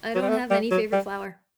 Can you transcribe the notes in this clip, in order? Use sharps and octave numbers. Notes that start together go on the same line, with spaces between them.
F#3
G3
A3
G3
F#3
G3